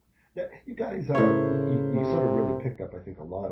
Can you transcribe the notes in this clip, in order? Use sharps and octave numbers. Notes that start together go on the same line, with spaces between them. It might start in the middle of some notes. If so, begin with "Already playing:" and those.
A2 C#3 E4 A#4 C5 C#5
C3